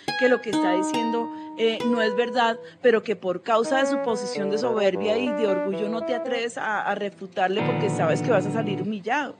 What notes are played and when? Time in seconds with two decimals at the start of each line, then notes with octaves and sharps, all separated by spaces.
0.08 G#5
0.53 D#4
0.94 A#5
1.80 B4
3.65 D#4
3.80 C#4
4.06 B3
4.35 D3
4.63 B2
4.76 G3
4.94 G2
5.26 D4
5.47 D4
5.73 E3
6.00 E4
6.25 C4
7.59 A#2 D3 D#3 F3 B3 D4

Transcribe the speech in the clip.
que lo que está diciendo eh, no es verdad, pero que por causa de su posición de soberbia y de orgullo no te atreves a, a refutarle porque sabes que vas a salir humillado.